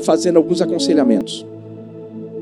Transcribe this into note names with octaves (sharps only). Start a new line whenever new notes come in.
E4
C#4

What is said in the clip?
fazendo alguns aconselhamentos.